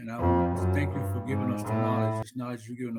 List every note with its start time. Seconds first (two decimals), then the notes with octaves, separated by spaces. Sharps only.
0.19 F2
0.56 F#2
0.92 G2
1.28 G#2
1.64 A2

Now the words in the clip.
And I want to thank you for giving us the knowledge, this knowledge you've given